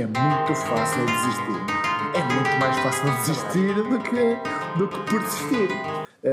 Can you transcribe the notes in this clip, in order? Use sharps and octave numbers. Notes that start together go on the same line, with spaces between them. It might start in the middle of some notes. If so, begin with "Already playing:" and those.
C3 C4
D#3 G#3
C3
G#3
D#3
B2 C4
G#3 D4
B2 F4
G#3
B2
G#3
B2 D#4
G#3 F4
D3
G3
D3 G#4
G3 G4
C3 C4
G3 B4
C3 G#4
G3 B3
D3
G#3
D3
G#3
C3
G3
C3
G3
D3 D#4
F3 G#3
D3
F3 G#3
D3 D#4
F3 G#3
D3
F3 G#3 B4
C3 B4
D#3 G#3